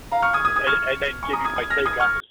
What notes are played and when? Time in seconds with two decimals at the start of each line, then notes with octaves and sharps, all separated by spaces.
0.12 F5 A#5
0.22 C#6 F6
0.33 D#6 G#6
0.45 D#6 G#6
0.56 D#6 G#6
0.67 C#6 F6
1.23 G#5 C#6
1.33 A#5 D#6
1.45 D#6 G#6
1.56 D#6 G#6
1.70 F6 A#6
1.86 D#6 G#6
2.00 C#6 F6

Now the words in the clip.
and, and then give you my take on this